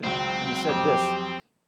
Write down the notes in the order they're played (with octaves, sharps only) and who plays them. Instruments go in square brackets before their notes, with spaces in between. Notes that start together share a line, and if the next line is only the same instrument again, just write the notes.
[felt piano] G#1 C#2 [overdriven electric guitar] F#3 [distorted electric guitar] C4
[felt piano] F2 [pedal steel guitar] G4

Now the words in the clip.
And, and he said this